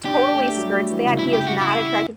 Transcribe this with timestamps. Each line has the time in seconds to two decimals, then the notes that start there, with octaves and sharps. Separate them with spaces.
0.05 D4 G4
0.33 A3
0.47 A3
0.56 F#3
0.61 G3
0.91 E3
1.05 C#3
1.19 C#3 E4
1.33 G4
1.47 F#4
1.61 E4